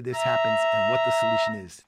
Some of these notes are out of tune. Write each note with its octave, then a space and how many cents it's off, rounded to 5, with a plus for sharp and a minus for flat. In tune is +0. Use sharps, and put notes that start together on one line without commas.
E5 +0 A#5 +0